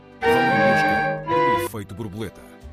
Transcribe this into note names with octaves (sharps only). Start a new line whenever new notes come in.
E3 B3 A#4 G5
D#3 G#3 C#5
E4 F4 B4